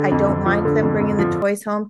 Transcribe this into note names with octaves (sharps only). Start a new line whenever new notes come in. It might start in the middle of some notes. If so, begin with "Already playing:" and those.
Already playing: D3
F2
F2
F3
D3
F2
F2
F3